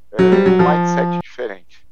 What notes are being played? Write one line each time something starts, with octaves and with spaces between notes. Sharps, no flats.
F#3
G3
F#3
F3